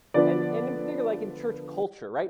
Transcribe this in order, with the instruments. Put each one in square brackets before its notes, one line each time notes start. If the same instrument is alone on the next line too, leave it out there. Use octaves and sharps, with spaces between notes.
[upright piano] D3 F3 B3 D5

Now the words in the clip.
and, and in particular, like in church culture, right?